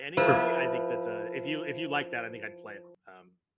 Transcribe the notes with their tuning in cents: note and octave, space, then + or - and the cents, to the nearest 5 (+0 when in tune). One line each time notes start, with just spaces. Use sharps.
F3 +0 E4 +0 B4 -35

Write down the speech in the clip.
anyway. I think that uh, if you if you like that, I think I'd play it. Um,